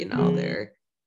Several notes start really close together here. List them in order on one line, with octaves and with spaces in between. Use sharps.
B3 D3 G#4 F3